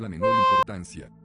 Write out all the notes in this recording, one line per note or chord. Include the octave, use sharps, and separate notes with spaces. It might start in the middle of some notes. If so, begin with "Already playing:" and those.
C5